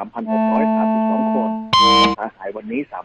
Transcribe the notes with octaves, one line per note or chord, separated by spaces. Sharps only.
A3
C2 G#3 C6